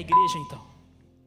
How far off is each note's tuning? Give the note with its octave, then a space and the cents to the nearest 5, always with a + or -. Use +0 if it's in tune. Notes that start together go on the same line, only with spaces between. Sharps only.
B5 +25